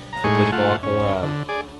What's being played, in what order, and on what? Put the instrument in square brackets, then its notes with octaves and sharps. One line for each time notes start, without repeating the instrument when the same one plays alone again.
[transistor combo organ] A#5
A2 G#3 D#4 G#4 C#6
A3 F4 F#5
C#4
D3
G#4 D5